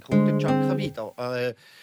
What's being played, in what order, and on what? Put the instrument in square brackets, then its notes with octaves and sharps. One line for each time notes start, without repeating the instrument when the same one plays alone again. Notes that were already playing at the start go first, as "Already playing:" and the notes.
[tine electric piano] D3 G3 D4 G#4 C5 [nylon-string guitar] G#3
[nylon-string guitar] C4